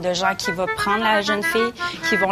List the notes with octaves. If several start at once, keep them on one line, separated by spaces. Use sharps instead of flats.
F5
B4
A4
G#4
G4
F4
D#4
D4
E4
F4
F#4
F4
E4